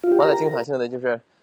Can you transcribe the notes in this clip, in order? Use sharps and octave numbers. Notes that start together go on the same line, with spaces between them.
F4
G4
A#5
A#4